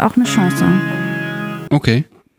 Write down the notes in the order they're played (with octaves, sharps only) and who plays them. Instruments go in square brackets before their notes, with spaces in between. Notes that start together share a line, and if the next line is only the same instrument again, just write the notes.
[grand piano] C#3 [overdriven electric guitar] G#3
[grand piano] E3
F#3